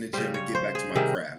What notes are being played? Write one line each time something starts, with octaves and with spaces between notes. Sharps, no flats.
C#3 G3 C5
C#5
C5
G#4
C3 D#3 G3 G#4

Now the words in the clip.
the gym and get back to my craft.